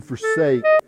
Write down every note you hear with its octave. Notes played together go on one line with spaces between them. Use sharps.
A4
D#5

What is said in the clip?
forsake